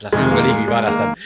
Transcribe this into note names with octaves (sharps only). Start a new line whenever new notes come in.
F2 C3 D#3 G#3
A#3
G#3
G#3
D#3 A#3